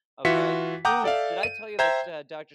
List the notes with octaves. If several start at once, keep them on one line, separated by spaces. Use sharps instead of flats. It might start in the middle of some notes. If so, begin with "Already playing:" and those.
E3 F4 F#4 E5 B6 C#7
F#5 G5 A#5 D6 D#6 G6
A4 D5 E5 F5
D#7
C5 E5 G5 A#5 G6 G#6